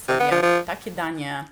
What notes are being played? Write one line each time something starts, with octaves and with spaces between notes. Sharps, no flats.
C3
B3
F3
F3